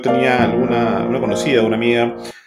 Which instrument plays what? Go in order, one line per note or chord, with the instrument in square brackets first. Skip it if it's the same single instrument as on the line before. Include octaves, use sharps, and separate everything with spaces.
[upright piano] A#3 D5 F5
A#1
A#3
F3
A#3 C5 D#5
F3
A#3